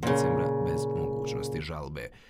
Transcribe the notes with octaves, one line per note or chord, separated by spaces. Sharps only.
A#2 C#3